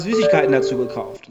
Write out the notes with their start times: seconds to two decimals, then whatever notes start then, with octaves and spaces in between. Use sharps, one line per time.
0.13 A4
0.22 D5
0.32 G4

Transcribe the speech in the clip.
Süßigkeiten dazu gekauft.